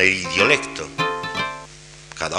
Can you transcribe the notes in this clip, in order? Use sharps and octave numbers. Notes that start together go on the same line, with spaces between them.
C4
C#4 E4 F4 G4 D5
C4 F4 A4 D#5
A4
C5 D5 E5